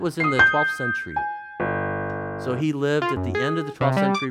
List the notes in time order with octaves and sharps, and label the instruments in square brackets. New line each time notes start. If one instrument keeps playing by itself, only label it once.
[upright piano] D#6 C7
[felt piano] G6
[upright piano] G#5
G1
[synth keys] F4
F#2
G#4
C3
G3
D6